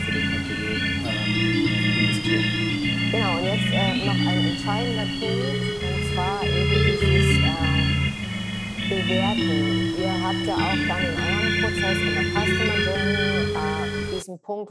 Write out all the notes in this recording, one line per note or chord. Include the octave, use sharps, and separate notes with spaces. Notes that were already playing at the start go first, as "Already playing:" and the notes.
Already playing: F#2 D3 F3 G#3
C4
C#4
F#2 D3 F3 G#3 C4
C#4
A#2 F3 G#3 D#4
E4
D4
A#2 F3 G#3 D#4
A#2 F3 G#3 E4
D#4
E4
D4
A#2 F3 G#3 C#4
C#4
B2 F#3 A3
A3
G#3
A3
B3
C4
B2 F#3 C#4
D4
D4
C#4
B2 F#3
B2 F#3 G4
G#4
G#4
E2 C#3 F3 G#3
E2 C#3 F3 G#3
A4
G#4
E2 C#3 F3 G#3 G4
C#4
E2 C#3 F3 G#3 C#4
G#3
A2 F#3
A2 F#3 A3
A#3
A2 F#3 E4
A2 F#3
F#2 D3 F3 G#3 D#4
D4
C#4
F#2 D3 F3 G#3 F4
F#2 D3 F3 G#3
F#2 D3 F3 G#3 F#4
G#4
F#2 D3 G3 G#4
F#2 D3 G3